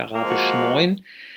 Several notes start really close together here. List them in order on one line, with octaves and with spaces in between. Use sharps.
A#3 G#3 F3 F#4